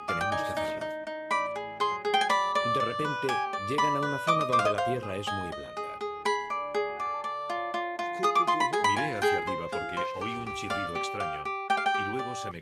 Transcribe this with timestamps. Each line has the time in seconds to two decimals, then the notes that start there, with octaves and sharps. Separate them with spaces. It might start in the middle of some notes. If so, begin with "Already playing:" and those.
Already playing: G#4
0.08 D5 F5
0.21 G5
0.32 D#4 G#5
0.57 D#4
0.81 D#4
1.07 D#4
1.31 D5 B5
1.56 G#4
1.80 G#4 C6
2.05 G#4
2.14 G5
2.21 G#5
2.29 D5 B5
2.55 D5
2.80 D5
3.05 B4
3.29 G4 G#5
3.53 D5
3.78 D5 B5
4.02 B4
4.27 D#5 D6
4.41 D#6
4.52 C5 D6
4.59 F5
4.65 D#5
4.78 C5 F5
5.03 G#4
5.27 D#5 G#5
5.52 D#5
5.77 G#4
6.01 G#4
6.25 G#4 B5
6.50 D5
6.74 G#4
7.00 D5
7.24 D5
7.50 F4
7.74 F4
7.99 F4
8.23 G#4 D#6
8.35 D6
8.47 F4 C6
8.60 B5
8.73 G#4 G#5
8.84 B5
8.97 F4 G#5
9.22 G#4 G5
9.47 C5
9.72 G#4 F5
9.97 C5
10.21 G4
10.47 G4
10.70 D5 F5
10.95 G4
11.20 G4 F5
11.45 G4
11.70 G4 G5
11.77 F5
11.86 G5
11.94 G4
12.19 D5